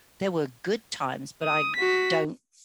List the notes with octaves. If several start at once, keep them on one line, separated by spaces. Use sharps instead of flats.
D#6
F#4 B6